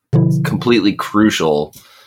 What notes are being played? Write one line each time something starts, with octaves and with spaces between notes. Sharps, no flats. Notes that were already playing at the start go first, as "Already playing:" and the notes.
B2 D3 F3 E4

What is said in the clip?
completely crucial